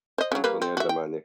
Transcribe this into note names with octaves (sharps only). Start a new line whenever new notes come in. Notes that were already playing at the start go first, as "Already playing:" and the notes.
C5 D#5
C#3 F#3
G3 A#3 B4
C4
F#4 E5
G5